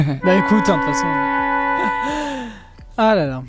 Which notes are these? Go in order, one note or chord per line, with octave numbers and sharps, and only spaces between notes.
C#4 B4 A5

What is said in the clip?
Bah écoute, hein, de toute façon. Ah là là.